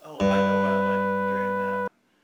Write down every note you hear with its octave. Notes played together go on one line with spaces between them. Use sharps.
G2 B4